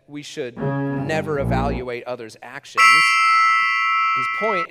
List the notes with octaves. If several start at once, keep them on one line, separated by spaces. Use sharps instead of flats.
C#3
G1
A#1
C#6 E6 B6 C7 D7 F7